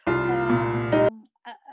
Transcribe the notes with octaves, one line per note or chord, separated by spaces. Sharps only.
C2 F4
A#2
G3 D#4